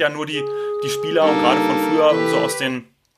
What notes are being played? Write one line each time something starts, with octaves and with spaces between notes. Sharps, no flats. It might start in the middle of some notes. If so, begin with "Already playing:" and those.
G#4
G2 A#3 D#4 A4
E3 G4 A4 B4